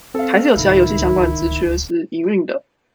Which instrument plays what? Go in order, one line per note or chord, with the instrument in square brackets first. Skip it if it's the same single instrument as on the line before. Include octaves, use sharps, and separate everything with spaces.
[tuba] C4 [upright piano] A4 F5
[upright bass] D1 C#2 [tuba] D#3 [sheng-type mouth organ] E4